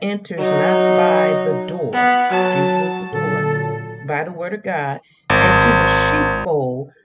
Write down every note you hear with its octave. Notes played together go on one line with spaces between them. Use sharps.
F#3 D#4
B3
F#3 A5
A#2 D3 F#3 A4
G#1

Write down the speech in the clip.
enters not by the door, Jesus is the door, by the word of God, into the sheepfold,